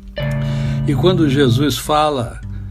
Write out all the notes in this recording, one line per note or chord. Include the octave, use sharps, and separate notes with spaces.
A2 C#3 D5